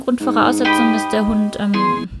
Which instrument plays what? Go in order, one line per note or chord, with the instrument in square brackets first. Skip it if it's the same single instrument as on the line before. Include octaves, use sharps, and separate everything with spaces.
[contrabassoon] G#2
[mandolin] G4 D#5 B5
[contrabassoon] E2 [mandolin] G#4 C6